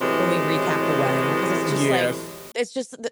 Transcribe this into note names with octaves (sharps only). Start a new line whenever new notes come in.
A2 C3 E3 F#3 G#3 B3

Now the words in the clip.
when we recap the wedding because it's just like, it's just